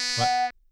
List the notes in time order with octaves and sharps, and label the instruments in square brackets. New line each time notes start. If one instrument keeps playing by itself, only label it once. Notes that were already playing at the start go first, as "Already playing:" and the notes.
Already playing: [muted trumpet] B3
[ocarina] F#5